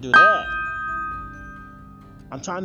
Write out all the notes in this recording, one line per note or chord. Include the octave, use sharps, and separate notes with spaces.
D#6 G6